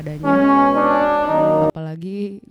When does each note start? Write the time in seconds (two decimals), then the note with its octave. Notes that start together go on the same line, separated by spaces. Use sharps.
0.24 B2 G#3 B3 C#4
0.76 D4
1.28 F#2 D#3 F#3 A#3 D#4